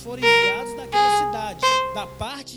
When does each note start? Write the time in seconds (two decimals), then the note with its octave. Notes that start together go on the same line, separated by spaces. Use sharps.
0.23 A#4
0.93 G#4
1.63 C5